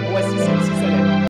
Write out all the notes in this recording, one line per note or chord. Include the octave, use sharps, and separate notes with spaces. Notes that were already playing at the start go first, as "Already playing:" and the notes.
Already playing: A2 G3 B4 D5
G2 E3 G3 C5 E5
E5 G5